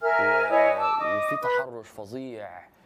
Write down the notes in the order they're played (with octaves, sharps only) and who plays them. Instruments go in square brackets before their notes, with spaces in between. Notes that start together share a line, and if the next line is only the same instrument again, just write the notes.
[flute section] A#4 E5 G#5 F6
E4 C#5 D#5 G#5
A5 D6 E6
D#5 D6
B4